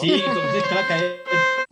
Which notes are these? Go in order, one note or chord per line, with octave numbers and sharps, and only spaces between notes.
C#5
C5
C5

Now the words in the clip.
Sí, como que se te va a caer.